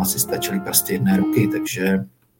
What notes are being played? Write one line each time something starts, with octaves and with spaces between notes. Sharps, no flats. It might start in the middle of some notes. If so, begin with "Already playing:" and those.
Already playing: F2 F3 G#3
F4
D#4